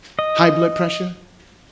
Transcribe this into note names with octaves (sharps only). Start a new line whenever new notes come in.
D#5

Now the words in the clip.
high blood pressure,